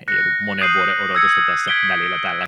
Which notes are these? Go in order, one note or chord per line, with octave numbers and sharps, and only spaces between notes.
F#6 A#6 C#7
D#6 G6 C7 D#7 F#7
E6 G#6 C#7
G#6 B6 D7 G7